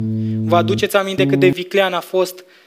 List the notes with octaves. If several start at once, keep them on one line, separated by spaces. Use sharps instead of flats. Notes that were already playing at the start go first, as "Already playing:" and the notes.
Already playing: A2
C#3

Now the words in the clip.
Vă aduceți aminte cât de viclean a fost